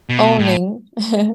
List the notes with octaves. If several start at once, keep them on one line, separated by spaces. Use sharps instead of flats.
B2
A2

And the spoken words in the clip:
owning